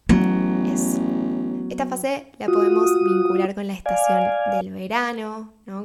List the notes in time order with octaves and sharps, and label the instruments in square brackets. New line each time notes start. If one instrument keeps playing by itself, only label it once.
[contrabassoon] A1 [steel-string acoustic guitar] F#3 [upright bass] B3
[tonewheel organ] F4 F#4 D#6
D5 F5 G#5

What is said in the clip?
Eso. Esta fase la podemos vincular con la estación del verano, ¿no?